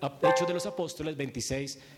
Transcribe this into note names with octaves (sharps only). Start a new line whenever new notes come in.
C5 G5 A5